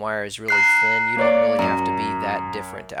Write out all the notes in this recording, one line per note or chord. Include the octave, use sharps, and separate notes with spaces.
A#5 F#6 C7
A#3 C#5 D5
F#2 A#5